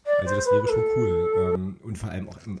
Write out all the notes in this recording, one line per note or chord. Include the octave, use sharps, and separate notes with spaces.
D5
C5
B4
B4
A4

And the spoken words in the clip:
Also das wäre schon cool ähm, und vor allem auch,